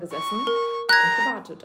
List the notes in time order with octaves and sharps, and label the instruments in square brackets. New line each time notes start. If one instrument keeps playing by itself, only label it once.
[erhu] C#6
[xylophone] A#4
[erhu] A#5 [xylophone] F#6 G#6